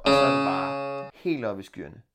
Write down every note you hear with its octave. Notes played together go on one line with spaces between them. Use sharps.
C#3